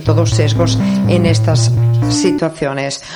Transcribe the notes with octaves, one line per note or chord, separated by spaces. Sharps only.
A2
A2
C4
G3
A2
A2
A#2
A#2
D4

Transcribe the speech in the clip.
todo sesgos en estas situaciones,